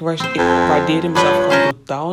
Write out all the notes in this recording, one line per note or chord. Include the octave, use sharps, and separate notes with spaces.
C4 C5
F2
G2 B3 D4 F4 B4 C#5
C#4 A#4 C5 F5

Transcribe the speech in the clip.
was, ik waardeerde mezelf gewoon totaal